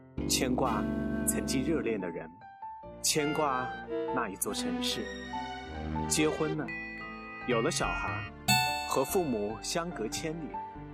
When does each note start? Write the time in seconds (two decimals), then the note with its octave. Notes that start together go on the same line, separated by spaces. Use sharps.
0.17 G1 C#2 E3
0.67 A3
3.14 A4 F5
3.49 G5
3.86 E4 A#4
4.41 B3
4.88 A#6
5.21 F#5
5.62 D#2
5.96 G4
6.68 B6 D#7
6.98 D#6 B6
7.50 C#3 A#6 C#7 F7
7.83 F#1 F6 D#7
8.07 G#2 D6 A#6 D#7
8.48 F#5 A5